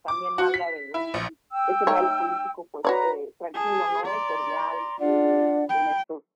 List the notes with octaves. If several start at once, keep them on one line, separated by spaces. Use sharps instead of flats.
D6
F#4
B6
E4
A#1
G5 E6
A3 D#4 C#5
F#4 B4 C#5 D5 A#5
G#4 A5
D5 A#5 C6
D4 F4 D5 F#5
G5 B5